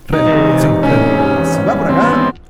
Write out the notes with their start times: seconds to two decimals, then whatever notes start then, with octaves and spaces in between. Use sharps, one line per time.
0.12 E1 D#4
0.30 E2 C3
0.48 E1
0.65 E2
0.70 C3
0.83 E1 C#4
1.01 E2 C3
1.19 E1 C#4
1.36 E2 C3
1.54 G#1
1.71 G2 E3
1.89 G#1 C4
2.01 B3
2.07 E3
2.13 C4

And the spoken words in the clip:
Red. Eh, sí. Red. Eh, si va por acá,